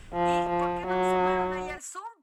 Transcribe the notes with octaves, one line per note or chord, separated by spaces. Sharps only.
F3
F3
F#3